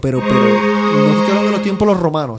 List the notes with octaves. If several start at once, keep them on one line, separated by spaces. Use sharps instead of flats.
G#3 C5 A#5 C#6 D#6